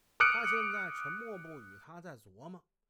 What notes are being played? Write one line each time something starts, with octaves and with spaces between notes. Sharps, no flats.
D6 D#6 F6 F#6 C#7 D7